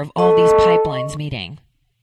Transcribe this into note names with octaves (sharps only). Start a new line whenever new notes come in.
A4 D#5 C#6